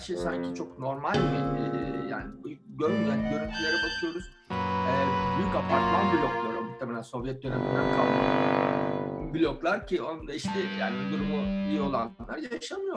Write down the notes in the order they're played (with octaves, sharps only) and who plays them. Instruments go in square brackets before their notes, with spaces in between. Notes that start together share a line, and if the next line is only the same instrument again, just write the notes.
[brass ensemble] F2
[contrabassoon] C#2 [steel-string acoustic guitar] A#2 [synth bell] D3 G#3 E6 [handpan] C4 G#4
[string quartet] A2 E3 D5
D#5 F#5
A5 F#6 G6
[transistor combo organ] F#2 A#2 F#3 [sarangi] B4
[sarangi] A#3 [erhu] F4
[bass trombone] G1 [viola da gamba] C3 B4
[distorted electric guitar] G3 A5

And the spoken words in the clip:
şey sanki çok normal mi? Ee, yani görmüyor, yani görüntülere bakıyoruz. Ee, büyük apartman blokları muhtemelen Sovyet döneminden kalma bloklar ki onda işte yani durumu iyi olanlar yaşamıyor